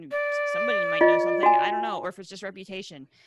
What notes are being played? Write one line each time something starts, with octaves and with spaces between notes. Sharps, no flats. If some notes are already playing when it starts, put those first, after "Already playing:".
D5
F4 D#5
F#4 G#5